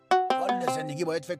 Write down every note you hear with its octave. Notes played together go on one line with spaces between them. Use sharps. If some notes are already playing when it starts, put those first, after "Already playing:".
F#4
C4
B3
C4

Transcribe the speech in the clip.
کل زندگی باید فکر